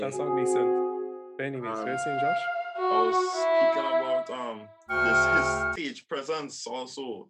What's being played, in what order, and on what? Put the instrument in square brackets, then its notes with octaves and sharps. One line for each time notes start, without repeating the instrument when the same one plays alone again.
[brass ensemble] C4 F#4 G#4
[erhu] F5
F#4
E4
[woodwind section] D2 C#3 G5 C#6 F6